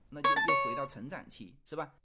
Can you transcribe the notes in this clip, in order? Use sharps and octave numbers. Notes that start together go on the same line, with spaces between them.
C#5
A5
C#5